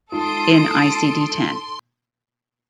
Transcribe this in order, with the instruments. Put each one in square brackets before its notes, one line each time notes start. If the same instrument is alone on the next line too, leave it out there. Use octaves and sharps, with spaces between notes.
[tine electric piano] G#3 D#4 F4 [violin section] A4 D7 [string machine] C6 [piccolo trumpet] D#6